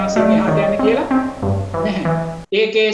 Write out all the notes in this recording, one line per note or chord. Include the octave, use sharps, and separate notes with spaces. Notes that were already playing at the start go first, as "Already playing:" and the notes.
Already playing: D#5 F5
A3 D5 E5
D#3 C#5 D#5
C4
C4
G2
E3
E3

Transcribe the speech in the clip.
වහන්සේ ඉන් එහාට යන්න කියලා නැහැ. ඒකේ